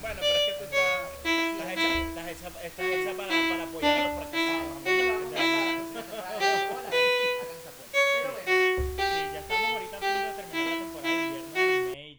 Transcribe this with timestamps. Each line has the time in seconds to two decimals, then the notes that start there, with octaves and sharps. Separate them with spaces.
0.22 D5
0.73 C#5
1.25 E4
1.77 E4
2.79 F#4
3.30 E4
3.82 D4
4.34 E4
4.86 F#4
5.37 E4
6.41 G4
6.92 B4
7.94 C#5
8.47 F#4
8.98 G4
9.50 A4
10.02 G4
10.54 E4
11.04 E4
11.56 F#4